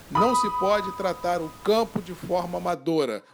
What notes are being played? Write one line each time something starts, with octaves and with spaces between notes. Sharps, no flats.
B5 D#6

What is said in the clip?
Não se pode tratar o campo de forma amadora.